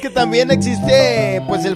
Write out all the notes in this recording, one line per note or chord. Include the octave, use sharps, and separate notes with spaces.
E3 G5
G1
C3 E5
D5
C3 E5
E5
E3 F#5